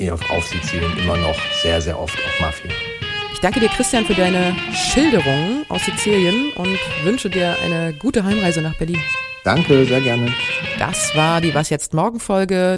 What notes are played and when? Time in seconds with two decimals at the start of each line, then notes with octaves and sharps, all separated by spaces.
0.22 B4
0.53 C5
0.68 C#5
0.83 D5
0.99 D#5
1.15 D5
1.39 D#5
1.46 D5
2.09 C#5
2.18 C5
2.27 C#5
2.70 A#4
3.02 G#4
3.53 G#4
3.64 G4
3.96 F4
4.11 E4
4.27 F4
4.42 F4
4.58 F4
4.74 F#4
4.90 G4
5.05 A4
5.20 G#4
5.75 G#4
5.83 A4
5.99 A#4
6.14 B4
6.65 B4
6.76 C5
6.91 C#5
7.33 C#5
7.38 C5
8.32 C#5
8.95 C5
9.57 B4
9.73 A#4
9.88 B4
10.27 A#4
10.39 B4
10.50 C5
10.65 C#5
10.93 D#5
11.05 D5
11.16 D#5
11.43 D5